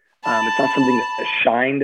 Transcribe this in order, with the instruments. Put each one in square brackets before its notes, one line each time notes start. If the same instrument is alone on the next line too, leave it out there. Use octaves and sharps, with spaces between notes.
[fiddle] A5 [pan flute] B5